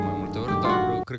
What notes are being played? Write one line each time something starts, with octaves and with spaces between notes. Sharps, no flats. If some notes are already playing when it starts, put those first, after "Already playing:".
Already playing: G2 D#3 F#3 A3 G#4
G2 D#3 F#3 A3 G4
F4 F#4